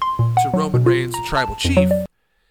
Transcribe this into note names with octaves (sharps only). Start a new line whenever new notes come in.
C6
A#2
F#5
F#3
B2
F4
A#5
A5
F2
F#3
D5